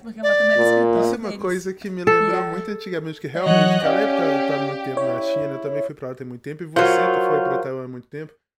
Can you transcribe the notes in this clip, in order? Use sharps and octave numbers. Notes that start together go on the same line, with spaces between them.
D5
A#2
A4
E3 F#3 C#5 D#5 F#5 F#6
C#4 G4 D5 F5
E4 C#5
F#3 F4 F#4 A#4 C5